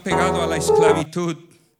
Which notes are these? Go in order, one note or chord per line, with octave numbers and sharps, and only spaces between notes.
E2 F#3 A#5
G#4 A4
F#2 E4